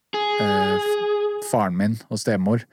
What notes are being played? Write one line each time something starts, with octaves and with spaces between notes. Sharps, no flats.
G#4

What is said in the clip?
eh, faren min og stemor.